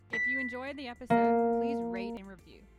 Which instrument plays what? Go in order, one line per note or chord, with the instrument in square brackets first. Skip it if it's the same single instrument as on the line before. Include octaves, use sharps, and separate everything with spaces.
[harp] B6
A#3